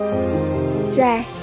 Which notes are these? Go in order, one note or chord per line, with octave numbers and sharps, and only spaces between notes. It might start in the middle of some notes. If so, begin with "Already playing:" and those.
Already playing: G#3 D#5
F2
D#3
C3
G#3